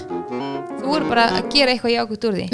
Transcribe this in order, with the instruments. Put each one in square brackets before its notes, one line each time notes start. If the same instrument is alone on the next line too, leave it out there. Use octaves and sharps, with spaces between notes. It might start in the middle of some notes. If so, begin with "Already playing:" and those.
Already playing: [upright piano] D#4 F4 F#4
[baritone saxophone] F2 [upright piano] G#4
[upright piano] G#4
[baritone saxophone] B2
[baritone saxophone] C#3 [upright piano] F#4
[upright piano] F4
C#4
G#3
F#3
[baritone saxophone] F3
[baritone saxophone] D#3 [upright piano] G#3
[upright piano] B3
[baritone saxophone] F#3 [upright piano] C#4
[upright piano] A#3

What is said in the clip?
Þú voru bara að gera eitthvað jákvæmt úr því.